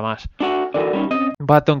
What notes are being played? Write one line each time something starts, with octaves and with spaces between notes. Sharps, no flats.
D4 F#4 F#5
D3 E3 F#4 A#4 D5
G3 C#4 D#4
C4 C#4 D#5